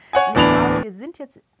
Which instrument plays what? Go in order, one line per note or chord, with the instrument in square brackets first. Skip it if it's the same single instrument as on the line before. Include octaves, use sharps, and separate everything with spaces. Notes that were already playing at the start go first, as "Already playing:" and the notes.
[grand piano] C#5 F#5 G#5
D1 E2 E3 D4 B5 F7